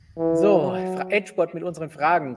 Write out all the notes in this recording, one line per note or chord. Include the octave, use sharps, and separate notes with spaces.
E3
F#3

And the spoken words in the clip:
So, Edgeport mit unseren Fragen.